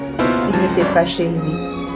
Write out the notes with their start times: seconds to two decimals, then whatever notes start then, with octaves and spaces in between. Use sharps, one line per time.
0.19 D#2 B2 B3 E4 F4 C5
0.53 F2 G#2 F3 A5
0.79 G#1 G2 F#3 D5